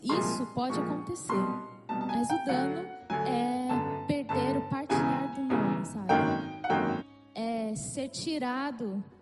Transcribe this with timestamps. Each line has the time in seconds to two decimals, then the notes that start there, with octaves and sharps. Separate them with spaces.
0.09 C2 A#2 F3 G#3 C6
0.69 C2 A#2 F3 G#3 C#6
1.29 C2 B2 G3 C6
1.89 C2 B2 G3 A5
2.01 A5
2.09 G#5
2.30 G5
2.49 D2 D3 F#3 F#5
3.10 D2 D3 F#3 G#5
3.69 G1 F#2 D3 A5
4.29 G1 F#2 D3 A5
4.89 E1 E2 C#3 E3 G#5
5.49 E1 E2 C#3 E3
6.09 G#1 F#2 D#3 F#3 A#3 G5
6.64 F#5
6.70 G#1 F#2 D#3 F#3 A#3 G5